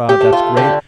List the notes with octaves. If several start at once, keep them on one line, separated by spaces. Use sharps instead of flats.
G4
A3
F4
D3 G4